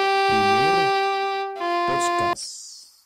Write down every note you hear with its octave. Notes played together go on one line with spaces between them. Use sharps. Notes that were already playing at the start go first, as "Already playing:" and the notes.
Already playing: G4
F4